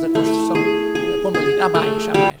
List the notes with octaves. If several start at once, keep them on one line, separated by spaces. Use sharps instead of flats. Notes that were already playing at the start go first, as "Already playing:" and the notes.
Already playing: E4
A3
G#4
G#4
G#4
A3
G3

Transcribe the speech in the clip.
da construção eh, Pombalina. Há mais, há mais,